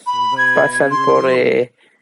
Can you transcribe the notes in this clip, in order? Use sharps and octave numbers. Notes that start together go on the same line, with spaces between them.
B5
G#6
C6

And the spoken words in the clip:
Pasan por eh,